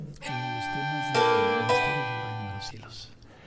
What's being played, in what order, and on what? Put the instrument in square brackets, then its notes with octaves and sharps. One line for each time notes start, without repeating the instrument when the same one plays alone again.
[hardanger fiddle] D4 G5
[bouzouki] A#3 A4 B4
B4 F#5